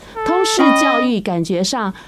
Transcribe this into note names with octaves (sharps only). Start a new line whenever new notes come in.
A4
C#4 D#5 G5 B5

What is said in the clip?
通识教育感觉上